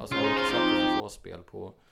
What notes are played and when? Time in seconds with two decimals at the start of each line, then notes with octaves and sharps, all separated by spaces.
0.11 C#4 F4 G#4 C5
0.24 D#4
0.36 F4
0.49 F3 C4 D#4 G4